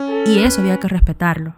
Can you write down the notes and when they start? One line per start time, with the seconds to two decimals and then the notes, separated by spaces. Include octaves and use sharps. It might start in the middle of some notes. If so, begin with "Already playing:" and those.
Already playing: C#4
0.08 A4
0.38 B4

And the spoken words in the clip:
y eso había que respetarlo.